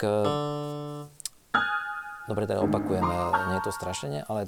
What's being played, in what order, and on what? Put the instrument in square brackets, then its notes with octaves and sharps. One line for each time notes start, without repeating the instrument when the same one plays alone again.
[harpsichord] D3
[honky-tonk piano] G#5 D#6 F6 F#6 G#6 A6
G#1 D2 G#2
A#5 C6 D6 D#6
A5 A#5 C#6 F6 G6